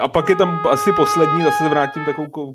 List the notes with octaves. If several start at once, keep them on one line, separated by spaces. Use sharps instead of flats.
G#4
G#5
A4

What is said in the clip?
A pak je tam asi poslední, zase vrátím takovou